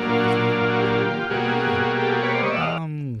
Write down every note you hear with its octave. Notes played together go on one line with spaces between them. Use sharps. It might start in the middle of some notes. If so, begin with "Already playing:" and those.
Already playing: A#2 F#3 A#3 D4
F4
F#4
F4
F4
F#4
F4 G4
F4 G4
B2 G3 A#3 F#4 G#4
G4 A4
F#4 G#4
B4 C#5
C5 D5
C#5 D#5
D5 E5
F#5
D#5 F5